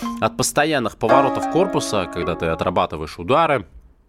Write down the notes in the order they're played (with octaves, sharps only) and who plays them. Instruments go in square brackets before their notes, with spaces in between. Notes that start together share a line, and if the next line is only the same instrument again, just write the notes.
[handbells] A#3 C6
[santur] C#4 [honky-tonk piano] E4 D#5 [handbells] F5 D6 G6
[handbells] G5
F#4 F6